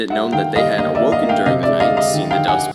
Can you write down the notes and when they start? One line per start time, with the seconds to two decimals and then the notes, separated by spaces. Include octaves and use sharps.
0.10 G3 E5 F#5
0.33 D#3 F5 G5
0.56 G3 D#5 F5
0.78 A#3 D#5 F5
0.95 D5 E5
1.01 A#3
1.12 D#5 F5
1.23 A#3
1.29 F5 G5
1.46 C3 D#5 F5
1.63 D5 E5
1.69 G#3
1.80 D#5 F5
1.91 G#3
1.97 D#5 F5
2.14 D#3
2.31 F5 G5
2.37 D#3
2.48 F#5 G#5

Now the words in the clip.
it known that they had awoken during the night, seen the dust